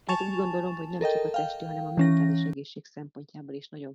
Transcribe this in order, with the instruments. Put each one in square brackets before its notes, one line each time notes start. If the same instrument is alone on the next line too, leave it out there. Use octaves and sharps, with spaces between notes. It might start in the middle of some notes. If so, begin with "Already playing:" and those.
[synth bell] G#5 A5 C#6 A6 E7 F7
A4 A#4 D#5 G5
F5 G5
E3 C#4 A#6